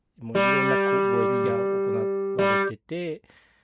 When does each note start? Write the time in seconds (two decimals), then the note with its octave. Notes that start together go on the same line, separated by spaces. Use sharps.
0.35 G3
2.39 G3